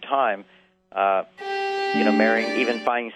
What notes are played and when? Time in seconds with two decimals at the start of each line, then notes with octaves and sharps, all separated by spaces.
1.41 G4
1.94 A3 D4 C7
2.39 D5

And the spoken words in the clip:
time, uh, you know, marrying, even finding